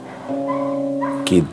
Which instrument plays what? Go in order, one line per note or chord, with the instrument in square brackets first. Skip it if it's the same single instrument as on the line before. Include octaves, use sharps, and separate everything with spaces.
[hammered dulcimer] C#3 D5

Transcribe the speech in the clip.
que